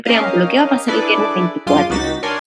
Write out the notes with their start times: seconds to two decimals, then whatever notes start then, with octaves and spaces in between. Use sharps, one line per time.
0.05 C#4 G4 A#4 D#5 F5
0.88 D4 E4 G#4 A4 B4 D5
1.66 F#2 G#3 F4 C6 D6 D#7
1.90 C#2 D#4 F#4 G4 A6 B6
2.23 D4 A#4 C#5 D5 G#5 C6